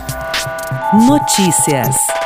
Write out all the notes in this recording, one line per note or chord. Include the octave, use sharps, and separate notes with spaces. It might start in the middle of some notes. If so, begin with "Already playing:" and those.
G#5 A5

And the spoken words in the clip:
Notícias.